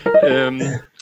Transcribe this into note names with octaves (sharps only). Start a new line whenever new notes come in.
A#4
D#5
D5
A4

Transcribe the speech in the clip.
ähm,